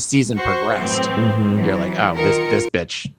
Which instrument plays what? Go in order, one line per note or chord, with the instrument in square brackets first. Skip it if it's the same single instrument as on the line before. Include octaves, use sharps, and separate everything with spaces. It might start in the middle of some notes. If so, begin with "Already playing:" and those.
[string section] F#4 C5 C#6
F#2 A2 E3 C4
E3 F#3
D#3 F4 A#4 C#7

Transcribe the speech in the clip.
season progressed, you're like, oh, this this bitch,